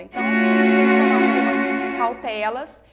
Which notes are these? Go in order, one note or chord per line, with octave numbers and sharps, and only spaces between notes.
A3 C#4 F4 F#4